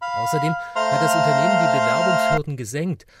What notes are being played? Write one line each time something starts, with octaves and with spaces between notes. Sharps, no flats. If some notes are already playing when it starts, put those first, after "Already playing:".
F5 B5
A3 C5 F5 A#5 C6 F6